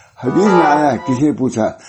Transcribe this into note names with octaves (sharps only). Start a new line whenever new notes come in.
E3 B3
G#4 A#4 D5 A5 B5
D3 F3 F#3 D4 F#4 B4
F3
F3 B5